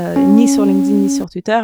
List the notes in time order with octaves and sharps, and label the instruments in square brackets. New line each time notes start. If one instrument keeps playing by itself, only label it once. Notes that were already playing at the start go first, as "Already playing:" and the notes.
[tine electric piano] C#4